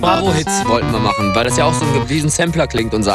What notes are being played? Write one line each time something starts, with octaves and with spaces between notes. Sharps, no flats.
E4
F#2
G3
B3
D2
B2
C#5
D5
B2
A#2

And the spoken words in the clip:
Bravo-Hits wollten wir machen, weil das ja auch so ein, wie ein Sampler klingt, unser